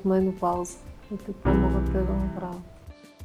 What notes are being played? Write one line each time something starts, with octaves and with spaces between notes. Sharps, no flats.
B1 C3 E3 G#3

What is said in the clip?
менопауза? И какво могат те да направят?